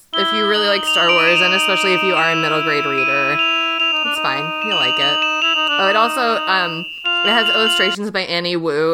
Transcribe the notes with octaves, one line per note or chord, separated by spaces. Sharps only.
E4 G7
D#4 F#7
F7
F#7
D7
D#7
E7
F7
E4 E7
D#7
F7
E4 F7
D#4
D4
D#4
E7
F#7
F7
F#7
E7
E4 F7
D#4
D4
D#4
F4 F7
F#7
F7
F#7